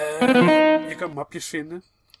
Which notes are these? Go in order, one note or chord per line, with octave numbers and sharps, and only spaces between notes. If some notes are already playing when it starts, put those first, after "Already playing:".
B3
C4
B3
F3
D#4